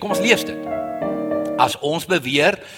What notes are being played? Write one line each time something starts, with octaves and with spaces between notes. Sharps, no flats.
D#3 G3 A#3 D#4 C#5
F5
E5
D#3 G3 A#3 D#4 D5
D5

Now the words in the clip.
Kom ons lees dit. As ons beweer